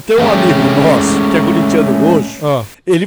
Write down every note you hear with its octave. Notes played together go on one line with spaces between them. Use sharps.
G#3 A3 C#4 G4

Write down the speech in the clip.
Tem um amigo nosso, que é corintiano roxo, Ó. ele